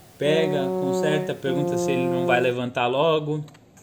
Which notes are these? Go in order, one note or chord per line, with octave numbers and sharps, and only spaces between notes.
F#3
F3